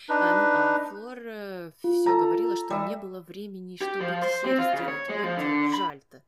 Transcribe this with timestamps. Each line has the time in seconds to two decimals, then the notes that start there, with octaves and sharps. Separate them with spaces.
0.09 D4 D#4 B4
1.84 F4
2.06 A4 A#5
2.70 G3 E5
3.81 G4
4.01 F3
4.22 C5
4.45 C4
4.58 F4
4.73 C#3
4.88 C#5
5.09 G#3
5.24 F3
5.37 D3
5.73 B5